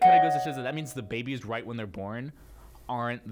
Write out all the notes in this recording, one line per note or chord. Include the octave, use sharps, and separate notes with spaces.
C#5 D#5 F#5